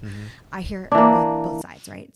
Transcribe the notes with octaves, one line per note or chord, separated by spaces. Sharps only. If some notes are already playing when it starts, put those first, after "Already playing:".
E3 A#3 D4